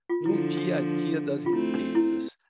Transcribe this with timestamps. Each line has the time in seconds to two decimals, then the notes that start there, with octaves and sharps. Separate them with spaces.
0.09 F4
0.25 D3 F3 E4
0.57 D4
1.46 F4
1.52 A3 C4 E4
1.74 D4
1.95 E4